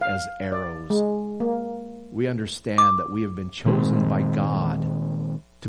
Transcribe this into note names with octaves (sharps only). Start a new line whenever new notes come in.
F5
D5
G#3
A#3
D6
A#2 D#3 G#3 C4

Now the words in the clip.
as arrows, we understand that we have been chosen by God to